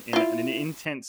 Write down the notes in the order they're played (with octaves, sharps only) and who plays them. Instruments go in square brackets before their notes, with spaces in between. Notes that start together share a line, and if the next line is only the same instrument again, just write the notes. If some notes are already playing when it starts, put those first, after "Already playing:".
[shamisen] E4 F4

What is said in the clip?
in an intense